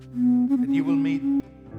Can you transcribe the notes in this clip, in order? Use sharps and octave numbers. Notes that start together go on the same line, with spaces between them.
B3
C#4
B3
C#4
C#4
C#4